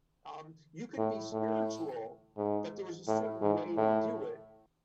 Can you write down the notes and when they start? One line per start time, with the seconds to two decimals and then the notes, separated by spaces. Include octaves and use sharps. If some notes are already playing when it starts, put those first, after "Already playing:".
0.97 A2
1.32 A2
2.37 G#2
3.07 A2
3.42 G#2
3.77 A2